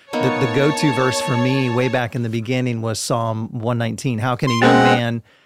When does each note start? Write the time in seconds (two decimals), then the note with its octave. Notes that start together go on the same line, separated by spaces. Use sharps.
0.13 A#3 B3 D#4 C#5 A5
4.47 C6
4.62 G#3 A#3 C4 C#4 A#4 F#5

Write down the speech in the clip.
the, the go to verse for me way back in the beginning was Psalm 119. How can a young man